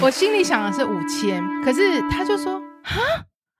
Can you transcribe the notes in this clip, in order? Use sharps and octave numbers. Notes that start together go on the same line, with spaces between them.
D4 E4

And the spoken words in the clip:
我心里想的是五千，可是他就说啊，